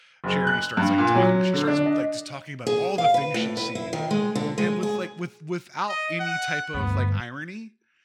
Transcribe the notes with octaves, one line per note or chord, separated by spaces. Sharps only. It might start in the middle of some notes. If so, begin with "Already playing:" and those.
F#1
F#6
G2
A#2
F#3
D3
D4
D#5
G#4
F5
B4
A2
B4
E4
D#3
G#3
D3
G#3
G#4
D#5
F#5
D2 G2 B3